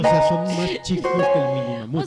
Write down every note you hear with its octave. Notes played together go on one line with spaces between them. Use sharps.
B4 D#5 G#5 A#5
F#4 C5
C#5 G#5